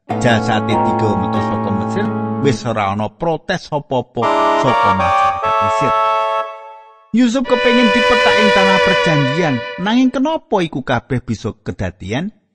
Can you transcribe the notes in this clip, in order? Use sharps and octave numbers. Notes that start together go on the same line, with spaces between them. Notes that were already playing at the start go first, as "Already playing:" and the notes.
A2 B3 C#4 D#4 F5
B3 F4 D#5 G5 A#5
D#4 G4 C#5
G#3
G#3 D4 E4 A#5 C6 D6
A#4 C#5 D5 F5 A#5 D6
C#5 D5 G5 D6 D#6
A4 C#5 E5
B4 D5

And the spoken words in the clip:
jasate digawa metu saka Mesir, wis ora ana protes apa-apa saka masyarakat Mesir. Yusuf kepengin dipetak ing tanah perjanjian, nanging kenapa iku kabeh bisa kedadian?